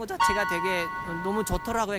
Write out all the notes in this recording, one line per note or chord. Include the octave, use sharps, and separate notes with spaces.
A#5 C#6 F#6 B6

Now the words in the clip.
것 자체가 되게 너무 좋더라고요.